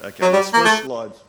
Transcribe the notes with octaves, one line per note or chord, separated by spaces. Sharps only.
F#3
G3
A#3
A3